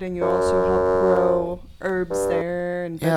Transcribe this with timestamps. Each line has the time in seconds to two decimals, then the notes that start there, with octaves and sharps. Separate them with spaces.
0.22 F#2
2.10 G2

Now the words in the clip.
And you also help grow herbs there and Yep.